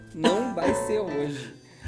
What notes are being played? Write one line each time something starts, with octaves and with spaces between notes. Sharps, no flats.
G3 E4 B5
F#3 A3 B4 C5
A3 E4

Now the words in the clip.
Não vai ser hoje.